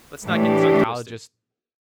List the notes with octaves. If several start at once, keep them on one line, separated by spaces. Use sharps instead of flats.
A2 E3 A3 D4 G4